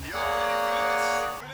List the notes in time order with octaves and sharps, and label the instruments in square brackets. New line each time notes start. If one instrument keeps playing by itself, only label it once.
[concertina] A#3 G#4 C#5 D5 F#5 F#6